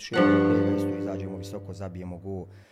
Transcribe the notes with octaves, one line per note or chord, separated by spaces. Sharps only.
G2 F3 F#5